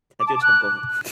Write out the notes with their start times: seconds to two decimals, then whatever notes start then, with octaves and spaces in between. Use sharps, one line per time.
0.20 D6
0.27 A5
0.35 D6
0.42 F#6